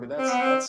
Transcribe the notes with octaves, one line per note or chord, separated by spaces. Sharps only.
C4
B3
C4